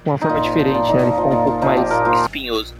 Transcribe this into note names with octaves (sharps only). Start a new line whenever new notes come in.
D#4
A#2 F4
F3
F3
A#2
A#2 D#4
F3
F3
A#2
A#2
F3 D#4
F3 G4
A#2 A#4
A#2 F4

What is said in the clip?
com uma forma diferente, né? Ele ficou um pouco mais... Espinhoso.